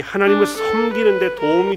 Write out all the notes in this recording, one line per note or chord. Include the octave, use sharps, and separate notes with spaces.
D4
A4
B4
A#4